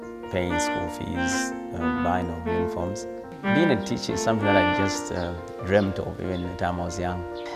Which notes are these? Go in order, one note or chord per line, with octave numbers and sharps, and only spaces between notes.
D4
C4
B3
A3
G3
A3
D4